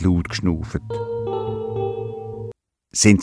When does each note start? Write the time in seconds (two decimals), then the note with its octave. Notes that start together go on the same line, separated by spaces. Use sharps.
0.04 A2
0.33 A2
0.62 A2
0.90 A2 A#4
1.19 A2
1.27 G4
1.33 A4
1.47 A2
1.76 A2 G4
2.05 A2
2.33 A2